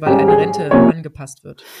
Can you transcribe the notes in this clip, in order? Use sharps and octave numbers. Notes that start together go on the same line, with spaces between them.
G#2 G3 C#4 G4
G#4
C3 F3 A#3 C#4 C#5